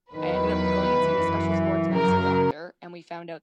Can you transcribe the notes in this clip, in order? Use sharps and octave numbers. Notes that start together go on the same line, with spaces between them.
E2 D#3 F#3 B4
F#2 E3
F#2 C#3 F#3 A#4